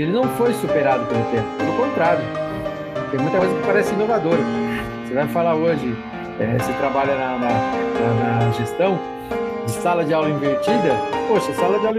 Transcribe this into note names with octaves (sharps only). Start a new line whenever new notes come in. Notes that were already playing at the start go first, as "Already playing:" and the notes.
Already playing: A#2 G3 A#4 C5
C3 G4
G#4
G3 D4 D5
D4 D5
A#4
C4 G#4
G#4
G#2 C4 C5
D4 D5
D#3 D#4 D#5
D#4 D#5
G3
D4 D5
C3 D4 D5
C4 C5
D#3 A#3 A#4
A#3 A#4
F4 G#4
G4
A#2 G#4
G#4
A#2
A#2
D2
F3
C2 C4 C5
C2
D5
G3 C4 C5
A#3 A#4
A#3 G#4
G4
F4 G#4
C4
G#3 A#3 A#4
G#3
G3 D4 D5
D4 D5
D3 G#4 G#5
G#4 G#5
C4 A#4 A#5
C5 C6
G#3 A#4 A#5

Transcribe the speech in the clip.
ele não foi superado pelo tempo, pelo contrário. Tem muita coisa que parece inovadora. Você vai falar hoje, é, você trabalha na, na, na, na, gestão de sala de aula invertida. Poxa, sala de aula